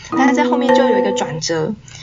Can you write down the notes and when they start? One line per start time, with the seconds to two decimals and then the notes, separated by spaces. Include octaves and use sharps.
0.12 B3 C4 E4
0.69 B4 C5 A5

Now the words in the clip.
但是在后面就有一个转折，